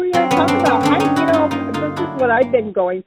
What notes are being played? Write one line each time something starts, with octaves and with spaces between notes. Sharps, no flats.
F#3 C4
B3 C#4
G2
C4 D4
A#3
B3 C#4
D3 C4 D4
F#3 C#4 D#4
E4 F#4
G2
D#4 F4
A#3 D#4 F4
D3 D#4 F4
F#3 D4 E4
G2
A#3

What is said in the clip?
we're going to talk about. I, you know, this is what I've been going